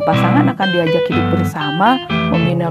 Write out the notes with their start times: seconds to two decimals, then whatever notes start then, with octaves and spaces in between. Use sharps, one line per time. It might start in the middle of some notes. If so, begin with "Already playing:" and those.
Already playing: D5
0.12 B2 G3 C4 E4
0.62 C5
0.87 B4
1.12 G2 F3 B3 A4
1.61 G4
1.86 F4
2.09 F2 E3 A3 G4
2.34 A4